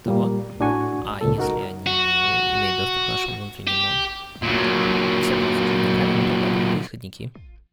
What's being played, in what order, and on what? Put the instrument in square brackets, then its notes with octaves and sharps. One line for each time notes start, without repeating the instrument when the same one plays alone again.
[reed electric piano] A#2 G3 A#3
A2 D4 F#4 G#5 C#6
C#2 A#2 A4
D#4 F#4 A#4
[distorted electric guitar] F#4
G4
A#2 F#3